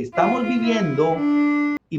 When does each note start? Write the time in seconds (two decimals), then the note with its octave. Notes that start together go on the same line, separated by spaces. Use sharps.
0.14 F4
0.64 E4
1.15 D4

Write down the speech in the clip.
estamos viviendo y